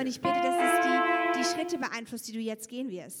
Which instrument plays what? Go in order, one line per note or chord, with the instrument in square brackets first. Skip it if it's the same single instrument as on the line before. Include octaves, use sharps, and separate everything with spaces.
[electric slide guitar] F4 [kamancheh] C6
[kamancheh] E4 A4